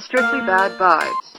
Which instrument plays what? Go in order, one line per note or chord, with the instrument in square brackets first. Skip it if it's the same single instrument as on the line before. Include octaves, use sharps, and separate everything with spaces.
[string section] A#3 [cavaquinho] F5
[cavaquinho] D5
C6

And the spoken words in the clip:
Strictly Bad Vibes,